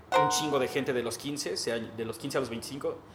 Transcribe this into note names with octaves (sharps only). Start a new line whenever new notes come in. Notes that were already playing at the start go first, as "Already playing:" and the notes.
A#4 C5 F#5